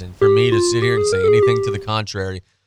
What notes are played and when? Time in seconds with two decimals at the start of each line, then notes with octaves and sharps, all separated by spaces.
0.21 G4
0.52 F4
0.82 G4
0.97 G#4
1.12 A#4
1.24 A4
1.28 G#4
1.43 G4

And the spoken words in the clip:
And for me to sit here and say anything to the contrary